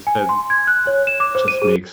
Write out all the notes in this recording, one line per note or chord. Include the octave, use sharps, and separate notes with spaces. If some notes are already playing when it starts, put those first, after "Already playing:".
G#5
C6
G#6
F#6
C#5
E7
D6
C5
D#7
G#4